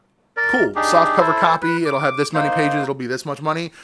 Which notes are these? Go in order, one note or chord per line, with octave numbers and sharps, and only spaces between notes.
A#4 D5
D4 D#4 G4 G#4
E4 A4 C5
B4
D6
A#3 D#4 C5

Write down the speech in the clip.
cool, soft cover copy, it'll have this many pages, it'll be this much money.